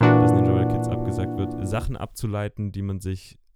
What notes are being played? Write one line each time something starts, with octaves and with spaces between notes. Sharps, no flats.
A#2 E3 D4 F#4